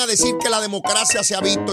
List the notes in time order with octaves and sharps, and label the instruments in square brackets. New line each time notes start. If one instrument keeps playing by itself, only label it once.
[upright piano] E3 B3 B5
A#5
F#5 C6
A#6 E7
G1
G#2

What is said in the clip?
a decir que la democracia se ha visto